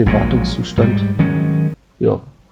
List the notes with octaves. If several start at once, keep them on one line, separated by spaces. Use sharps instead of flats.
A#1 A#2 F#3 G#3
G#2 G3
D#3 F#3 G#3 C#4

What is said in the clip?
dem Wartungszustand. Ja,